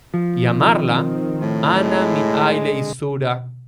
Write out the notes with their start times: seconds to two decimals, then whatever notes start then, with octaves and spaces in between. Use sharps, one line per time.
0.14 F3
0.43 D#3 C4
1.42 A2
1.79 G#3
2.48 D3